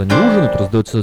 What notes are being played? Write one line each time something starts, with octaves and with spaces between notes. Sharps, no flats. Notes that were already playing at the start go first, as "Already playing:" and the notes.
E3 G3 A#3 D4 C5 D5